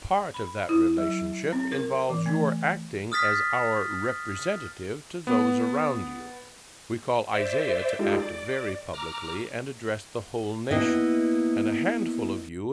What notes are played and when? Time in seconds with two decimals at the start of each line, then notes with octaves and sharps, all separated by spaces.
0.34 B5
0.69 E4
0.98 F#3
1.53 C4
1.72 A#4
2.10 E3
2.26 A3
3.12 D#6 F6 A6 B6
5.27 B3
7.33 C5 D5 E5
7.99 G#3 D#4 F4 G4 A4
8.20 D5
8.94 A#5 D6 F6
10.71 A#3 B3 E4 D#5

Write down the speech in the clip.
part of that relationship involves your acting as our representative to those around you. We call Isaiah to act very publicly and address the whole nation, and a handful of you